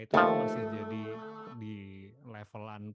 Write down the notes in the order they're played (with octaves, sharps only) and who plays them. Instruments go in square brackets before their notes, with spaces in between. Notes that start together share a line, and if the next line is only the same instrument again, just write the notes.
[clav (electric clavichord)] D#2 F3 [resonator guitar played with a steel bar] A3